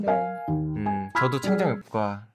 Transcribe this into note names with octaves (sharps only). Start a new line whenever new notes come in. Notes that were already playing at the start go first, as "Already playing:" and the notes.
A#4 F5 G#5
D#2
G#5
B5 C6 E6 F6 G#6 B6
G3 G#4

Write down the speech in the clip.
네. 음 저도 창작욕과